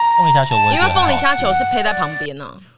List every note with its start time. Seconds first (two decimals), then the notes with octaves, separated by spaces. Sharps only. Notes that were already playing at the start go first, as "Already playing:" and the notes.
Already playing: A#5
0.50 A5
0.73 G5
0.95 F#5
1.85 D5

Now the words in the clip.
凤梨虾球我因为凤梨虾球是配在旁边呢，